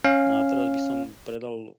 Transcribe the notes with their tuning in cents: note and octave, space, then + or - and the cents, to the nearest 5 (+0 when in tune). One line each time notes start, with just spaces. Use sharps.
C#4 -10 F5 +0